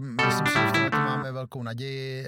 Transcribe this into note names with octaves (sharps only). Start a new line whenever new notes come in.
B2 G3 A4
D4
A2 G3 E4
E4
D3 A3